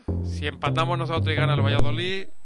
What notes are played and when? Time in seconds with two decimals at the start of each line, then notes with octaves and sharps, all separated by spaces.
0.08 F2
0.66 C3
1.17 G2
1.37 C#3
1.57 G#2
1.71 A#2